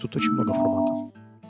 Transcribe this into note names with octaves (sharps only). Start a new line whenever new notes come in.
A3 A#3 D#4 E6
B3 D4 E5 G5 A#5